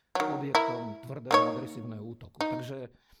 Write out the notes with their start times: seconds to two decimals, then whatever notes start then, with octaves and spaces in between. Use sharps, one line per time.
0.15 D#3 F#3
0.55 E4 A#4
1.31 A#3 D#4 C#5
2.41 D#4